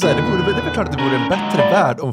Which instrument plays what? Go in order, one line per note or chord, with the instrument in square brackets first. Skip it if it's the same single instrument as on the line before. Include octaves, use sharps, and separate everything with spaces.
[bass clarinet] E2 [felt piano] A#2 D3 D#3 [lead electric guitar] B4
[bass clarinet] C#4 [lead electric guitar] A#4 B4
[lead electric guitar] D#2 F#3 [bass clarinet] G#3
[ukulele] D5 B5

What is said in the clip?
så här, det, vore, det är väl klart att det vore en bättre värld om